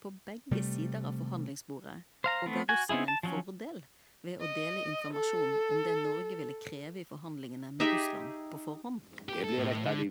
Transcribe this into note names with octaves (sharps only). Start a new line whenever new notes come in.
C3 G3 A3
C5 F5 A#5
A3 B3 C4
F#4 G#5
B3 C4 D#4 E4 G#4
A5
F3 F#3 C#4
D#5
A4
D#4 G4 G#4 E5
G4
A4
A2
D3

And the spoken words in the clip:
på begge sider av forhandlingsbordet og ga russerne en fordel ved å dele informasjon om det Norge ville kreve i forhandlingene med Russland på forhånd? Det blir et av de